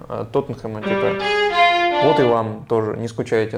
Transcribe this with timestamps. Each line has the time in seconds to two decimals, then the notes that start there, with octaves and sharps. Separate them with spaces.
0.82 G3
1.22 G#4
1.53 F4
1.92 D4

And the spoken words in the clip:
А Тоттенхэма, типа, вот и вам тоже, не скучайте.